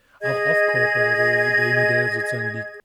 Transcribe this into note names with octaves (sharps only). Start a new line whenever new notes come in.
G#4 D#5 G#6